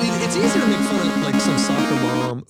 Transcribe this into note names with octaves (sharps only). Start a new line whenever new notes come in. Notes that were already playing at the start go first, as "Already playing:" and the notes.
Already playing: F3 A#3
G#3 C#4
G#3 C#4
A#3 D#4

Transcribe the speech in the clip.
it, it's easy to make fun of like some soccer mom